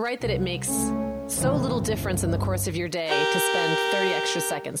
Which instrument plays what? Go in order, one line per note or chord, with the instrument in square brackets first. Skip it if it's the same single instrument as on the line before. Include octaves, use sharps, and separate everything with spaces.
[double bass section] C2
C#2 A3 C#4
F1 C#2 A2 C#3 E3 C4
G1 C#2
[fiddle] G4 A#4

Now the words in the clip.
right that it makes so little difference in the course of your day to spend 30 extra seconds,